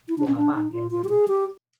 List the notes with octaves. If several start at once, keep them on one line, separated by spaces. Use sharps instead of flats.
E4
D4
C#4
D4
D#4
F4
F4
G4
G#4
G4